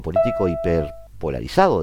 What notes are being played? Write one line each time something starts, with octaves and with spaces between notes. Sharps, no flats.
E5